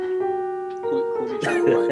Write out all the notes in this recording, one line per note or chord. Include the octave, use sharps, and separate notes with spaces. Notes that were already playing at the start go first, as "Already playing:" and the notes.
Already playing: F#4
G4
A#4
A4
G#4
F4
A#4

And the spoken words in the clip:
Who, who's he trying to fight?